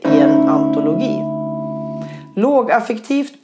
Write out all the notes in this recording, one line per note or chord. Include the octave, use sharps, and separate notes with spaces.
D2 C#4 D#4 E4 C5